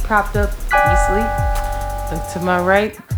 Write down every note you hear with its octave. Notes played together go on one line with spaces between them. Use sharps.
D5 G5 G#5 D6 F#6 B6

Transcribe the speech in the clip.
propped up, he sleep. Look to my right,